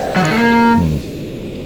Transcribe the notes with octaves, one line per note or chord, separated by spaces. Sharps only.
F#3
D#3
A3
A#3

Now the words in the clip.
Hmm.